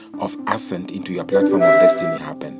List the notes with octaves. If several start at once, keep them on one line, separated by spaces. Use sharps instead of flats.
B4
D4
G4
E5